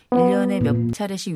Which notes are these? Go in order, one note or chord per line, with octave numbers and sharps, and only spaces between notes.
B3
A#2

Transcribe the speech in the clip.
1년에 몇 차례씩